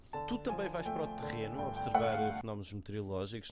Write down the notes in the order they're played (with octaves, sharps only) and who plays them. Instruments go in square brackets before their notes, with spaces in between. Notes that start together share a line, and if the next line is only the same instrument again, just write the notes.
[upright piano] D3 A5
F3 G#5
A3 G5
D3
G2 G5
G5
A3 F#5
F5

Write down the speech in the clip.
tu também vais para o terreno observar eh, fenómenos meteorológicos.